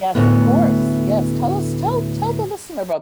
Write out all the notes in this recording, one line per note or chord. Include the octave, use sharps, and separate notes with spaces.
D2 A2 B3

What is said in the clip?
yes, of course. Yes, tell us, tell tell the listener about,